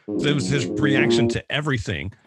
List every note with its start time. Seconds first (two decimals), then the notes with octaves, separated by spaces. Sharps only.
0.08 G#2
0.16 F2
0.24 F#2
0.38 F#2
0.53 F2
0.68 G#2
0.82 G#2
0.97 A#2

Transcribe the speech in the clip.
It was his reaction to everything.